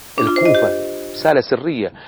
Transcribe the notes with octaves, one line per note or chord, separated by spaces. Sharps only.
D4
F4
C5
D#5
G4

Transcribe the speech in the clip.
الكوفة رسالة سرية.